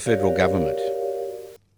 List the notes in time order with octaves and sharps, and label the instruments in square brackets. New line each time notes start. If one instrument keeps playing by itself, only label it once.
[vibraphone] F#4 G4 A#4 C#5 D5 F5